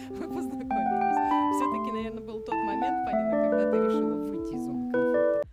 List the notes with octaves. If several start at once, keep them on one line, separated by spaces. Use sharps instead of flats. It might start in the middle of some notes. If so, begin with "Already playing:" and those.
Already playing: C4
G4
C4
C4
A3 G5
F#5
G4
G5
D4
A5
D4 B5
G4
C6
A3
A4
A4
A4
E4 A5
C4
F#5
C4
A3 E5
D4 D5
A3 B4
A3 A4
D4
A4
E4
B3
B3
E4 B4
A4 D5